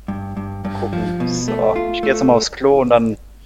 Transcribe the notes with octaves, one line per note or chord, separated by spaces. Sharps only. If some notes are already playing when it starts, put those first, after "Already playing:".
G2
G2
G2
F3
B2
A3
F4
A3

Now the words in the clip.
mal gucken. So, ich gehe jetzt nochmal aufs Klo und dann.